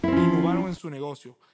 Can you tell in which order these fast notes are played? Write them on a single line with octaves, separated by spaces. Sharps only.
E4 C4 C#4 F3